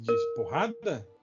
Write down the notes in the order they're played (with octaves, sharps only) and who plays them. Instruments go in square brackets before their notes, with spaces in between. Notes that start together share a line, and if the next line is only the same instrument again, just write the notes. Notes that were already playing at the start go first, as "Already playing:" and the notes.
[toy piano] A#4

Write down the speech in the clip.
De porrada?